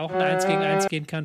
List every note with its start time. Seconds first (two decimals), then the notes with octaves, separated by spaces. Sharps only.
0.11 F#3
0.44 G3